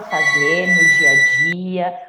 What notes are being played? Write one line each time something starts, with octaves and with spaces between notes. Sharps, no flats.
C#6 B6
B6